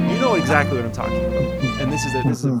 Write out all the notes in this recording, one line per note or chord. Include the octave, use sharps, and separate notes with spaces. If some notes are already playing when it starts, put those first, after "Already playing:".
Already playing: F2 C3 F3 A#3 D#4
D5
G1 G2 F3
C2 A#2 F3 C5
C5
A#1 A2 A3 D5
A5